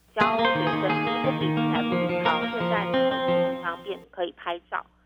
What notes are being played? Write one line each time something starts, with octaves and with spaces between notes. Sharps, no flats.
A#3 G#4
A#3
C5
D#3
G#4
D#3
A#3 G#4
A#3
D#3
D#3
A#3
A#3
F3
F3
A#3 A#4
A#3
F3
F3
C4
C4
F3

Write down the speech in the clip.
教学生，如果笔记来不及抄，现在手机很方便，可以拍照，